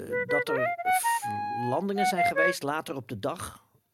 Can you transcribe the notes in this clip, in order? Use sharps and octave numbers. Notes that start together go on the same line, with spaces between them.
B4
B4
A#4
D#5
F5
F5
F#5
A#5
G#5
F#5
F5
C#5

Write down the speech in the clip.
dat er landingen zijn geweest later op de dag